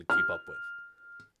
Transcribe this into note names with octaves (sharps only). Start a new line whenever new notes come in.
F6